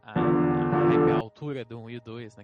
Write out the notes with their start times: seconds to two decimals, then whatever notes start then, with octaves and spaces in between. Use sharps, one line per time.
0.15 E2 D3 F3
0.72 E2 D3 F3
0.91 A4